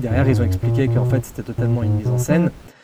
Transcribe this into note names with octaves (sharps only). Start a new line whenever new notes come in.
G#2
F#2
A#2
G#2
F#2
A#2
A#2
B2
A#2
A#2
G#2
B2
F3